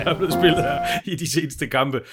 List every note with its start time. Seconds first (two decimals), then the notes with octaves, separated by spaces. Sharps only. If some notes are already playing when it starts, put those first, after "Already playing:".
Already playing: C2 C3 G3 D4 G4
0.30 F2 F3 A#3 F4 F5